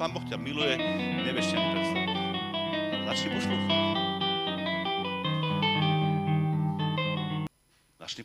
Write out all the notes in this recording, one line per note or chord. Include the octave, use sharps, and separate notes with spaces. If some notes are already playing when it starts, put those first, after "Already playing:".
Already playing: E2
B2
E2
E3 E4
D#4
F#2
B3
E3
C4
F#2 D#4
E4
E3
E4
F#2
F#4
A4
E3 G4
F#4
G2
E4
E3
D#4
G2 C4
C4
E3
B3
G2
C4
E3 E4
F#2 G4
E3 G4
F#2 D#4
D#4
E4
E3
G4
F#2
B4
D#3 C5
B4
G2
A4
D#3
G4
G2
D#3
G2
D#3 A4
C5
G2
F#4
D#3